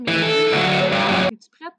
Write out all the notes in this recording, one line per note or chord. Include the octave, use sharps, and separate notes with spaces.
E3
A4
D2 F#3
G2
F#2 A#2